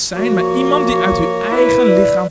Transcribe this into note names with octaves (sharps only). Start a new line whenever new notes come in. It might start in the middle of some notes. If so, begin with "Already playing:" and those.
F3 A#3 F#4 C#5
E4 B4
D5